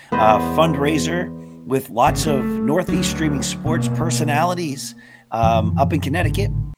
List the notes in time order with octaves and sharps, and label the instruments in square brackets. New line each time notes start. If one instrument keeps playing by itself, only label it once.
[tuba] E2 [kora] B3 C5 D#5
[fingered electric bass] G#1 C#3
A3
D2 F#3
B2 A#3
[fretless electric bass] F#2 A#2 E3 F3
G#1 A2 D3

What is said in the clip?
uh, fundraiser with lots of Northeast streaming sports personalities um, up in Connecticut,